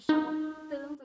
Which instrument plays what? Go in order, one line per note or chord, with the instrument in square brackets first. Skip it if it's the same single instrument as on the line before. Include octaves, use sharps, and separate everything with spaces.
[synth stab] D#4